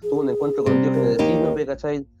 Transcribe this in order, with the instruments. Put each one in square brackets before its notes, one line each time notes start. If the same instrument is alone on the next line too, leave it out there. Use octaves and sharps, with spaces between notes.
[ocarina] G#4
[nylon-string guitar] C3 G3
[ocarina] A#4
[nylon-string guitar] D#2 D#4 G4